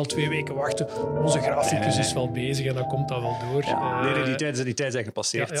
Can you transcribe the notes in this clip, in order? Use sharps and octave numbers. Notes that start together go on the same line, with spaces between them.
F2 D3 G4 A#4
A4 C#5
C#5 E5
A4
A#4
E2 D3 A4 C#5
A#4 D5
C#5 E5
D5 F5
E5 G5
E5 G5
E2 C#3 E3
E2 D3 E5 G5
F5 A5
A5
G2 E3 G5 A#5
A5 C#6
C#6 E6
D6 F6